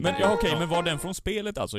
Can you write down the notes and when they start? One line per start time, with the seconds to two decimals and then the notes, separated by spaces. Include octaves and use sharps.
0.06 C#4
0.24 A#4
0.74 F4